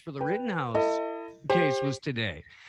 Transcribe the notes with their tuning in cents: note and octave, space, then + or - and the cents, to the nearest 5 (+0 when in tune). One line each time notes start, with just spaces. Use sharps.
B4 +0 G5 +0
E4 +25 A4 +35 D#5 +0
G4 +20 C5 +25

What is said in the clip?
for the Rittenhouse case was today.